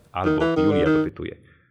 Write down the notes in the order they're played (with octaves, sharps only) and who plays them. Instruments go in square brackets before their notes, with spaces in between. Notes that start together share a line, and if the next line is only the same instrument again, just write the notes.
[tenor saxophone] D#3
E3
D#3
D3
D#3